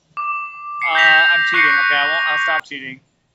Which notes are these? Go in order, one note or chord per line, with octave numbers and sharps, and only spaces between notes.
D6
C7 C#7
G6 A#6 B6 F7
C#6 F#6 G6 A#6 C7 C#7